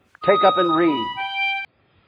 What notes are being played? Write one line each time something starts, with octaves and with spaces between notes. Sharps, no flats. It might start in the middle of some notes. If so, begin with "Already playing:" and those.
D#6
B5
G5